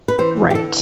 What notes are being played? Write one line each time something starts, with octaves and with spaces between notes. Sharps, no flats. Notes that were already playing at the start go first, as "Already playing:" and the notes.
B4
E3 C5
B3
G4
D3 A4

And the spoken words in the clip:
Right.